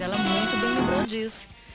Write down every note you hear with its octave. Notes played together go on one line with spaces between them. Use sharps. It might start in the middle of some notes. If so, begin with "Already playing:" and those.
Already playing: A#2 F#3 C#4
F#4
E4
F#4
E2 B2 G#3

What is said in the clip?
Ela muito bem lembrou disso.